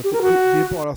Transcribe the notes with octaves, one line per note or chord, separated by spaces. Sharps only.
G4
A#4
F#4